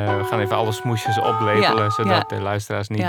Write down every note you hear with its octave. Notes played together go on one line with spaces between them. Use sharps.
F#4 F#5 B5
F#4
G5
A4 D#6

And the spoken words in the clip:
we gaan even alle smoesjes oplepelen, Ja, zodat ja. de luisteraars niet Ja.